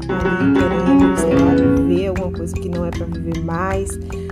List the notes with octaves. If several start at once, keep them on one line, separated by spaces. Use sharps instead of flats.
F#3
F#3
C#3
F#3
F#3
C#4
F#3
E3
C#3
B3
C#3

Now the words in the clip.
Ali querendo, sei lá, viver alguma coisa que não é para viver mais,